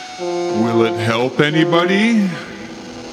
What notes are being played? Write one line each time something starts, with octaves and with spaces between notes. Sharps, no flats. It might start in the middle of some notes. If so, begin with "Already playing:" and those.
F3
F3